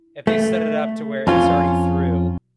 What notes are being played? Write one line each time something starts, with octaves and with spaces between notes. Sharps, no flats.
A3
F2 C#4 F4